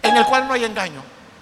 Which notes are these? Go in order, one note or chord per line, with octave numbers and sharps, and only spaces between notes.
G#5